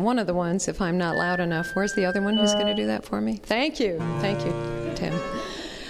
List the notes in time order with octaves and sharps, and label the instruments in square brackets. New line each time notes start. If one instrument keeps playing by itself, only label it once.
[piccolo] A6
G6
[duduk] G#3 [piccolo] F#7
[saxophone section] A#2 [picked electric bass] E3
[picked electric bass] D3
[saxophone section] G3 A4 C#5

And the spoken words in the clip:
One of the ones, if I'm not loud enough. Where's the other one who's going to do that for me? Thank you. Thank you, Tim.